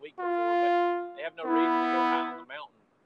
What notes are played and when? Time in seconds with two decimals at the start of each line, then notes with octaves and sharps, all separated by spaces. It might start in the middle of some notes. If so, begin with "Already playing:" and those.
0.20 F4
1.45 B3 E4